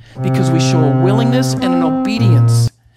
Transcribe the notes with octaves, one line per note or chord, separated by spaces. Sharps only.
C3
C4
A#2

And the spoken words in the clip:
because we show a willingness and an obedience